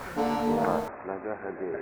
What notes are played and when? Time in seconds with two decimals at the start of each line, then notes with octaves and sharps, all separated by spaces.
0.16 D3 A#3
0.37 A#3
0.47 D#3
0.58 A3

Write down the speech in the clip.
السيارات ما جاء أحد